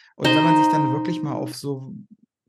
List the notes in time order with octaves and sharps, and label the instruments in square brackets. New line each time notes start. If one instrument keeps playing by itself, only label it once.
[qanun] D#4 C5